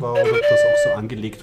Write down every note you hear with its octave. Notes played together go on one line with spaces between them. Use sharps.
C#5
A4
A#4
D5